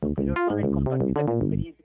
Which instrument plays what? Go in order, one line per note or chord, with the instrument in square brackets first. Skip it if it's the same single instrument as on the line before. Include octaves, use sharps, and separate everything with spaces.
[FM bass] D2
C#2
F4
G#2
C#2
C3
C2
D3
A#2
G1